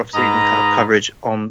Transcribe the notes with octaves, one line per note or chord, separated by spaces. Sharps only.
G#2 B4 D#5 A#5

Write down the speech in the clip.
off-season co- coverage on